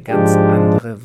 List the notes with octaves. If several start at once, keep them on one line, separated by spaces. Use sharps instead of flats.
G#2 F3 G#3 D4 G4